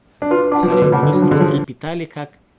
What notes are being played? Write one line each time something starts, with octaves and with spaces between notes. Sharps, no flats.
D4
F4 B4
D4 F#5 A5 D6
F3
F#3 B4
D3
C#3 F#5 A5 D6
D3
F#3 D4
F3
D3 G#4
F3 C#5